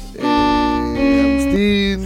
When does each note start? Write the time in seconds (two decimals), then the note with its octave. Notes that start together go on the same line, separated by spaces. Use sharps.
0.21 D4
0.96 C#4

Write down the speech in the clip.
eh, Agustín.